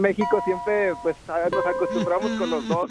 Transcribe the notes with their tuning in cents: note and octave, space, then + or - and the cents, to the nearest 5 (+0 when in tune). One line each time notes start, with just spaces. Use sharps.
F5 +0 B5 -30
C5 +0 B5 +0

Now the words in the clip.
México siempre pues nos acostumbramos con los dos,